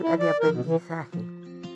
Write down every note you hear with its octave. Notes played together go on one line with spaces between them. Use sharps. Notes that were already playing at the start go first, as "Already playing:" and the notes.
E4
D5
A#4
B2
E3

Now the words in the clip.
de aprendizaje.